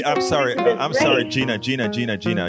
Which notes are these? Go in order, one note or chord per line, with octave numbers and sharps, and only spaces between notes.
C4 F#4
F#3 F4
A#2 D#4
A#2
G#3
F3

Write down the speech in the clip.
People I'm sorry. point to uh, this I'm sorry. Gina. Gina. Gina. Gina.